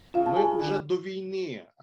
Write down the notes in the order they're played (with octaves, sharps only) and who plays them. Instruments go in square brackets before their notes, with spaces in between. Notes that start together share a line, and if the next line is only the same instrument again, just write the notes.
[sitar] C#3 [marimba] F4 F5
[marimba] A5
G#4 G#5
[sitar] D3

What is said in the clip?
Ми вже до війни